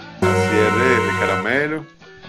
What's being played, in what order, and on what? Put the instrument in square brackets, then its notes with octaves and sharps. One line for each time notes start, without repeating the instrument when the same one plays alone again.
[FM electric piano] G2 [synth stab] F#3 [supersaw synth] A#4 [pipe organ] F#5 C6 E6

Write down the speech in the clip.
Acier de, de Caramelo,